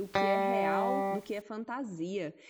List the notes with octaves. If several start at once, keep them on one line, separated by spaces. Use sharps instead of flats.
G3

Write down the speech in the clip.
o que é real do que é fantasia.